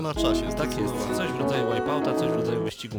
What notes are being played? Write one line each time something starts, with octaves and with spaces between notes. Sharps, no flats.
G#3 E4
B2
G#3
B2
G#3 D#4
B3
D#4 F#4
B3
A3 C#4
F#4
B3 F#4
C#4
A3 D#4
E3
A3
E3